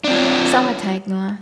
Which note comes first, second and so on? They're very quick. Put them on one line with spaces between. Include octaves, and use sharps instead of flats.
D4 C4 F4 C#5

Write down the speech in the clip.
Sauerteig nur.